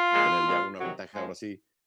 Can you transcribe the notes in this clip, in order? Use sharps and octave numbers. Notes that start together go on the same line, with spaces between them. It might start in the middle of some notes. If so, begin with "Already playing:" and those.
Already playing: F4
A#2 F3 G#3
A#2 G#3
C3 D#3 F#3
F#2 F3 G#3